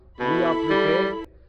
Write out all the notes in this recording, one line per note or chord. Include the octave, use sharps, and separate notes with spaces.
B2 E4 A4 B5
G3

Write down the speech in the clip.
we are prepared,